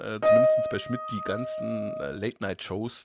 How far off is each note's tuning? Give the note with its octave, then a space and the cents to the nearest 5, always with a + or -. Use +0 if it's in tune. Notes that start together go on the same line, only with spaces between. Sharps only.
D#5 +5